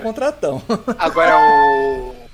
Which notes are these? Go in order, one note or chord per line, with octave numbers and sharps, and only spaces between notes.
C6
F5
A5